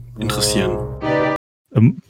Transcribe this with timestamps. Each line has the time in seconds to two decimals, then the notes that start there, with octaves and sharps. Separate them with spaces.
0.18 C2 G#2
1.02 A#2 C#3 D#4 G4 B4 D5